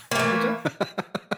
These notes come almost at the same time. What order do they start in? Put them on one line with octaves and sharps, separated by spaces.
A#3 A3 E3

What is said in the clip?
Bitte?